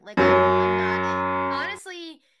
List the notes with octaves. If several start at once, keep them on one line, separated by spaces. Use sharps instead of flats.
F#2 F#3